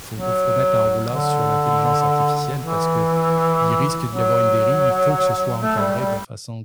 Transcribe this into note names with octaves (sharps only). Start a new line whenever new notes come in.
F#3
D3
E3
F#3
A3
G3
G3